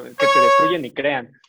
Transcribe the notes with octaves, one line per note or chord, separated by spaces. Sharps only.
C#5